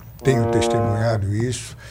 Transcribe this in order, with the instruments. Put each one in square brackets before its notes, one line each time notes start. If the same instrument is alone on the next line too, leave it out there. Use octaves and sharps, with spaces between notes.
[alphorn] A#2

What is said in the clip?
tenho testemunhado isso,